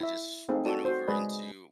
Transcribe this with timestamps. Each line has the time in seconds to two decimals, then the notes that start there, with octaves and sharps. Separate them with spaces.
0.01 E4 E5
0.49 A3 C4 D#4 G#4 F5
0.65 F#4 A4 D5 A5
0.85 F#4 C5
1.08 G#3 G#4 B4 D5 D#5 B5